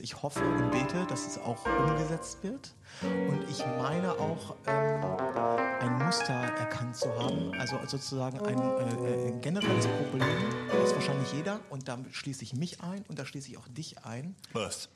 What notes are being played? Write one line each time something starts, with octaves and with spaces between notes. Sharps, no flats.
B1 G3 D4 E4 G#4
G3 C6 E7
A#1 E3 A#3 A#4 C5 D5
F#3 A#3 C#4 B4
G4
D4 A#4 D#5 F5 G5
F4 A#4 C5
G2 C3 G#3
A3
F#2
C3
A#2
C4
D4
A#3
G#5
D#4
A4 A#4 C#5 D5
F#1 G#3 C#4 G7
G6 C#7 D7 F7
G#5 D6
G#3
C4
B2
A1 B2 E3 G#3 D7 F#7
B3 D4 G4
F1 B2 D5 C6 A6 C#7
F#3 G#3 B3 B4 C#5 D5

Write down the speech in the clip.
Ich hoffe und bete, dass es auch umgesetzt wird. Und ich meine auch, ähm, ein Muster erkannt zu haben, also sozusagen ein, äh, ein generelles Problem, was wahrscheinlich jeder, und da schließe ich mich ein und da schließe ich auch dich ein, Was?